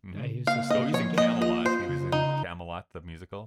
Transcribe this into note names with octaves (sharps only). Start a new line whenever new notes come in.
C#3
A#3 F5
A#3 D#5
F3 C#5
A#3 D#5
F4 D#5
F4 C5
C#3
C#3 D#4